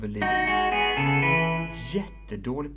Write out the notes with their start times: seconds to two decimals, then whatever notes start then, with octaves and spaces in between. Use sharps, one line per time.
0.22 D#4 F#4
0.47 G#3 F#4
0.72 B3 G#4
0.97 C#3 A4
1.22 E3 B4